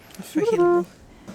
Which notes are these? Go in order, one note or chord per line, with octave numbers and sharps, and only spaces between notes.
D#4
G#4
A#4
A4
F4